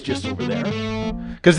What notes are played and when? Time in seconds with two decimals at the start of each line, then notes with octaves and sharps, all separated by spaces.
0.09 F#2 C#4
0.25 C4
0.40 D3 F#3 B3
0.51 A3
0.55 A#3
0.64 G#3
0.71 G#2 A3
1.02 F3 A#3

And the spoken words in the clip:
just over there, because